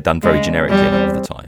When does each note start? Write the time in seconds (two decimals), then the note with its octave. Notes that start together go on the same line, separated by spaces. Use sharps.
0.23 C#3 G#3
0.46 E2
0.69 E2 G3
0.92 C4